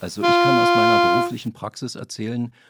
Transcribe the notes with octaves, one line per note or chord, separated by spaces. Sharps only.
F4